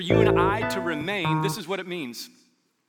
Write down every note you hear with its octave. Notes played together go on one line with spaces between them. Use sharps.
A1 A5
B3 E5 A5
D#3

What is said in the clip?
you and I to remain, this is what it means